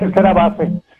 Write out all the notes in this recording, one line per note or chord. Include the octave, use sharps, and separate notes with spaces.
F#3
G#3
F3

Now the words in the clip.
tercera base.